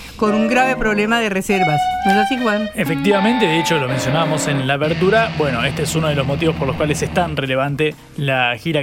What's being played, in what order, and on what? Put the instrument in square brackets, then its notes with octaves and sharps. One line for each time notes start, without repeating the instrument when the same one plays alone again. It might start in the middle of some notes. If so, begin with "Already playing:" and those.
[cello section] D2 D#4 F#4 D5 D#5
D#3 A#3 C5
[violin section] F#5
G5
D#5
[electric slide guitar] C#4
C#5 G5 A5
F3 C#4 D#4 C5 D5 D#5
[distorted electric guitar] D#2 E3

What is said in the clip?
con un grave problema de reservas. ¿No es así, Juan? Efectivamente, de hecho lo mencionábamos en la apertura. Bueno, este es uno de los motivos por los cuales es tan relevante la gira